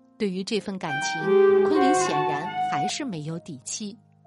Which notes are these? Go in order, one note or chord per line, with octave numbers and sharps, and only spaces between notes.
G5
G#3 G4
F#4 C5
A5
F#5